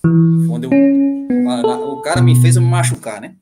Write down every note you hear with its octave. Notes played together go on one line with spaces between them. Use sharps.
E3
C#4
B3
A4
B2